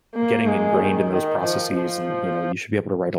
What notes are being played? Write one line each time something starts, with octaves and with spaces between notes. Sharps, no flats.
A#3
G#3
D#3
D#3
F3
F3